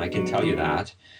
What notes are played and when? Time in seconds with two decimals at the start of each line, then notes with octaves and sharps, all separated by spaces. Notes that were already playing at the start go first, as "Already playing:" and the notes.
Already playing: B2 G#3 D4
0.14 F#3
0.43 E3